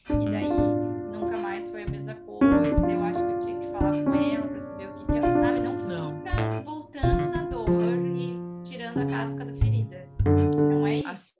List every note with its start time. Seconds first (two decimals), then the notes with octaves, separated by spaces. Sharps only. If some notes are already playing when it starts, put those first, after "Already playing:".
0.10 D4
0.13 A2
0.26 G#2
0.42 D4
0.50 F4
0.58 A2 D4
1.22 F4
1.87 C#3
2.41 C#4
2.51 F3 D4
2.64 D3
2.72 D4
2.78 F3
2.83 F4
3.15 F4
3.80 D3 D4
4.06 C#4
4.12 D4
5.09 C#3 D4
5.23 B2 F4
5.35 D4
5.42 A2
5.58 A2
6.33 G#2
6.38 A2
7.03 B2 F4
7.13 F3
7.19 D3
7.35 D3
7.51 C#3
7.67 C#3 F3
8.96 C#3
9.61 A2
10.19 G#2
10.25 F#2 D3
10.58 D3